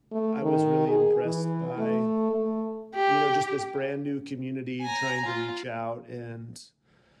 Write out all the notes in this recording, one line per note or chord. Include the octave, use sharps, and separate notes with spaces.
A3
D#3
G#4
E3
A3
A3
G4
G#5 A#5
F4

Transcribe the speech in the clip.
I was really impressed by you know just this brand new community trying to reach out and